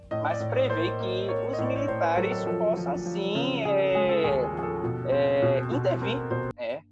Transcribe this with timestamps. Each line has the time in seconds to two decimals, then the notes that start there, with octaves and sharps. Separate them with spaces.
0.11 A2 D#5
0.30 D5
0.40 A2
0.50 C#5
0.70 A#3 C5
1.00 A#3
1.29 A#3 C#5
1.53 A2 D#5
1.64 D5
1.76 C#5
1.88 A2 C5
2.03 B4
2.17 F#3 A4
2.32 A4
2.46 F3 A4
2.77 F3
3.06 F3
3.35 C#3
3.65 C#3 G#4
3.80 A4
3.95 G#3 G#4
4.09 A4
4.24 D#2 G#4
4.44 G#4
4.53 F3
4.59 G#4
4.63 A4
4.84 B2
5.12 C4
5.42 B2
5.72 B2
6.02 C4 A#4
6.30 B2 C5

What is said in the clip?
mas prevê que os militares possam sim é, é, intervir, né?